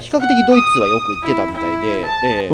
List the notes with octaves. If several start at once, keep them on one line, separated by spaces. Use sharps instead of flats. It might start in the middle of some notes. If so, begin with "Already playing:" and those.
F#5
D#6
D#6
E4
E4
A5